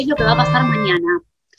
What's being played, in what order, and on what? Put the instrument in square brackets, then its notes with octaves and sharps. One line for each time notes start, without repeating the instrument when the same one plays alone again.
[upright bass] D3 D#3 [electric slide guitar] C5 [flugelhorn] D5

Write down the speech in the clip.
es lo que va a pasar mañana.